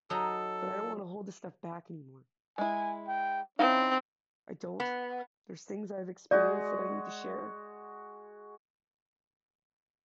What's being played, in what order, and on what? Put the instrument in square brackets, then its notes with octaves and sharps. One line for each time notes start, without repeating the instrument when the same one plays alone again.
[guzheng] F#3 D#4 A#5 [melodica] A4
[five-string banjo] G#3 E4 [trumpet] G#5
[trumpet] G5
[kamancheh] C4 [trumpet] C#4 [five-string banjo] D#4 E4 F5
[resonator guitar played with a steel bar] B3
[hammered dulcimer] G#3 F#4 G#4 [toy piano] D5